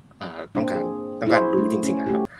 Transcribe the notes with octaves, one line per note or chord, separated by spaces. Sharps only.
A#3 C4 D4
G#4
E4 F#4 G#4 C5
A3
C#4
A3 F#4 G4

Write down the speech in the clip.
เอ่อต้องการต้องการรู้จริงๆอะครับ